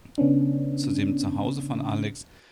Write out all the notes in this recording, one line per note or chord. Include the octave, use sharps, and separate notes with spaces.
C#3 B3 C#4 D4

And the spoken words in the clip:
zu dem Zuhause von Alex.